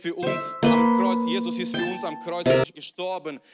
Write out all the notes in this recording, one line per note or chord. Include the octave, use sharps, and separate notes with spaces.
C5 E5
A#3 B4 C6
G5 A5
C3 A#4